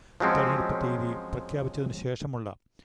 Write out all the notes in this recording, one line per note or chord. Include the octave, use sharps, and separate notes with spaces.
F3 F#3 G#3 C4 C#4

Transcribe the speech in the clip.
തെരഞ്ഞെടുപ്പ് തീയതി പ്രഖ്യാപിച്ചതിന് ശേഷമുള്ള